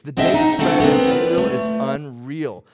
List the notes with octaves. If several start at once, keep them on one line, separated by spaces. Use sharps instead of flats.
B3 C4 D4 G#4 D#5 E5
D#4
A3 C4 D4 A4 F#5
B3 C4 A#4
F4 B4 D5
A3